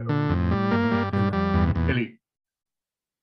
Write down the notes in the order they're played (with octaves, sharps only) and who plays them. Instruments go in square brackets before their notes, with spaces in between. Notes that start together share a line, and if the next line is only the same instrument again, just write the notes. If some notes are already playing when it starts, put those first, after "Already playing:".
Already playing: [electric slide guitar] A#2
[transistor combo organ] D3
[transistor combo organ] F2 [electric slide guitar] A2
[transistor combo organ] G3
[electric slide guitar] G2 [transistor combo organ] A#3
[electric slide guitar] A2
[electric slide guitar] G2 [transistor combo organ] G3
[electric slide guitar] G2 [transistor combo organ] G3
[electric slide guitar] F2 [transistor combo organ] G3
[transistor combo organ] E2 [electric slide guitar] G2
[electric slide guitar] C3
[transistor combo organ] E2 [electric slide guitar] A#2